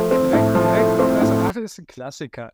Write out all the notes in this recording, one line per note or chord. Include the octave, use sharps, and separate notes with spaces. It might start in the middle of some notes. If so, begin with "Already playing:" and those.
Already playing: F3 A3
C4
A2
F3
A3
C4
A2